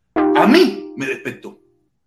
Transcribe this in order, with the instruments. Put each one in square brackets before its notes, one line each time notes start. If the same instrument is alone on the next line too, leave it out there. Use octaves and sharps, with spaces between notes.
[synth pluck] D#4 F4 G4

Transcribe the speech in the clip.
A mí me despertó.